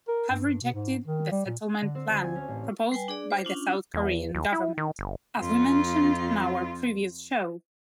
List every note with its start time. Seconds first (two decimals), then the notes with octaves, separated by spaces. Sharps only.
0.08 A#4
0.30 G2
0.62 B2
0.74 G#2
1.06 D#3
1.32 G3
1.46 A#2
1.82 D3
1.95 C4
2.10 D2
2.24 G#5
2.35 C#4
2.48 A1
2.92 G3 B4 G5 G#5
3.08 D4 G#4 D5
3.30 C5
3.45 C#4 D4 F4
3.94 E2
4.35 D#2
4.53 E4
4.78 D#3
4.99 G1
5.39 F2 F4